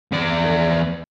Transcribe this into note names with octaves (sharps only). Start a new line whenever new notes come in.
E2 D5